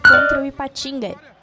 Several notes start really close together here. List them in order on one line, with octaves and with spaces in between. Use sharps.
F#6 F6 D5 D#5